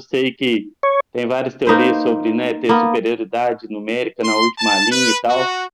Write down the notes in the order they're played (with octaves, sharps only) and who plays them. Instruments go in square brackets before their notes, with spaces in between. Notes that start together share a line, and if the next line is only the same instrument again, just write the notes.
[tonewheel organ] C#5
[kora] A#3 D#4 B4 C5
A#3 B3
[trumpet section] C6
A5
B4
F#4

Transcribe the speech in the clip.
sei que tem várias teorias sobre né, ter superioridade numérica na última linha e tal,